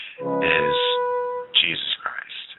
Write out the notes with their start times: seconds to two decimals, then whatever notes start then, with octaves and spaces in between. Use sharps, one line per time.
0.20 C#3 F3 G#3 B4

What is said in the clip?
is Jesus Christ.